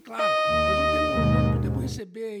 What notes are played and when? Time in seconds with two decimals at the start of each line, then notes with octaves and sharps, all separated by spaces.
0.19 D#5
0.52 D#2
1.13 D#2 G#2 B2